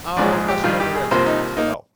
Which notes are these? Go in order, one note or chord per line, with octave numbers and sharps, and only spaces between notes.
A#1 G#2 F3 G#3 D5
G#4
G4
G2 D#3 G3 F4
G4
G#4
C2 C3 F3 A#3 C5
D#4
A#3 D#4